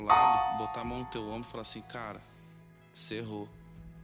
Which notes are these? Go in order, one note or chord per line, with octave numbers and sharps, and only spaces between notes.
F5 F#5 A5 A#5 C#6 D#6